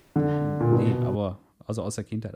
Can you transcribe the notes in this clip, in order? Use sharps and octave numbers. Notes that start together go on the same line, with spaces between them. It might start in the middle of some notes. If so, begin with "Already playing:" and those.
D3
A#2
B2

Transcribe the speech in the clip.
Nee, aber also aus der Kindheit.